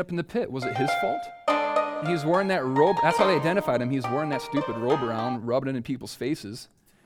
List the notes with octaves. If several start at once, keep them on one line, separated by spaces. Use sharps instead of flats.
F5
G5
F5
D3 G#3 D4 D#5
D#5
F5
G#5
A#5
G#5
A#5
A#4
D3 F3 G#3 D#4 C5
G4
A#4
D5
C5
F3 G#3 D#4 G#4
G4